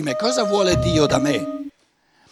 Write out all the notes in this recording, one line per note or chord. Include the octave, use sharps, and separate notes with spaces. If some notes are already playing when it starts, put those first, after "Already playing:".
D#5
D1 B2
C#4 D4